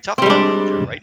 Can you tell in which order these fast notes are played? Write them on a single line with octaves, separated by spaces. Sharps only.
C4 G3 G#3 D4